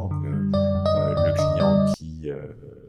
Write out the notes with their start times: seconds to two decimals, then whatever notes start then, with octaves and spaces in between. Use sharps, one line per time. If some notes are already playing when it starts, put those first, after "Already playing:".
Already playing: F#2
0.11 D3
0.33 G3
0.54 F#2 D5
0.75 F#2
0.86 D#5
0.96 D3
1.17 F#2 D5
1.39 D3 D#5
1.60 G3 D5